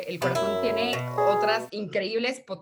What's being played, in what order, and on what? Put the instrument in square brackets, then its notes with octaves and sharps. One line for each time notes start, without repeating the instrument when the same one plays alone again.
[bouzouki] C3 B3
[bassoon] F#2 [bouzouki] E4
[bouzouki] B2
[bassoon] G#4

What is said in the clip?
El corazón tiene otras increíbles,